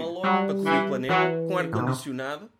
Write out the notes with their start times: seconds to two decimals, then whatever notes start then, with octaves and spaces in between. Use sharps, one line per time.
0.24 F#3 G3
0.66 E3
1.09 E3 F#3
1.73 A2
1.79 B2
1.87 C3